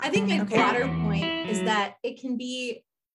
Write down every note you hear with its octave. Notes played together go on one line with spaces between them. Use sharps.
G3
B3 C4 G4 A#4 C#5 F#5
E2
E4
F#3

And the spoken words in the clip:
I think my Okay. broader point is that it can be